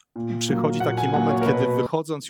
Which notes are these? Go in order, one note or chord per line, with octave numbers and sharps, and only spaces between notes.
A#2
F#3 A#3
A#2 F#5
G#5
F#3 A#3 F#5
C#5
A#4
B2 B4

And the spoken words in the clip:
przychodzi taki moment, kiedy wychodząc